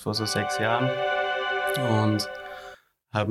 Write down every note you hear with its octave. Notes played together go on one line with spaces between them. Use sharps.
G4 C5 D5 F#5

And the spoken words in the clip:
vor so sechs Jahren. Und habe